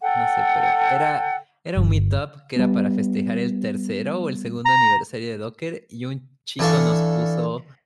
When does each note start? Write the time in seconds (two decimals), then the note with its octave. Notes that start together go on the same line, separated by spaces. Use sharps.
0.01 A4 F#5 G5
1.77 G1
2.56 G3 B3
4.66 A#5
6.59 E3 D4 A4 F5 C#6